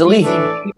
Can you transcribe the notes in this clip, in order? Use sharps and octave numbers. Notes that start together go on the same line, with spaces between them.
A2 E3 A3 D4 A4 D5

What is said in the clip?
ali. exibir